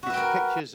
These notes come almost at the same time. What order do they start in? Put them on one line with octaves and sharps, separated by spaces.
F#4 E5 B4 G5 A#4